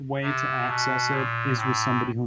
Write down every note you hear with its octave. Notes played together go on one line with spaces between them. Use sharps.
C3
B2
A#2
A2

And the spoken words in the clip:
way to access it is with somebody who